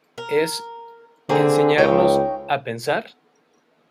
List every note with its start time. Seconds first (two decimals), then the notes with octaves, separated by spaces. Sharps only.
0.18 A#4
1.29 D3 A#3 C4 G#4
1.78 C#2 D#4 C#5 G5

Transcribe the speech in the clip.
es enseñarnos a pensar,